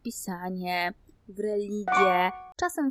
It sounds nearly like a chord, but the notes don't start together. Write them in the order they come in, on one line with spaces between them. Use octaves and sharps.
F#5 D6 C#6